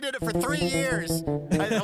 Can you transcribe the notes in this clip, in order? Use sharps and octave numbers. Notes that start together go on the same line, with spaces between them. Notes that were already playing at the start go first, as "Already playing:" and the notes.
E3
F3
E3
F3
E3
E3
E3
D3
D#3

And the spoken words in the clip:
did it for three years. I, I